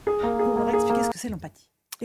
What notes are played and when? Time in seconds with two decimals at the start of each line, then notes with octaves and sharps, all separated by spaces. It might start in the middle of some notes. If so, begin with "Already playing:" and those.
0.07 G#4
0.23 A#3
0.39 G#4
0.56 A#3
0.73 G#4
0.89 A#3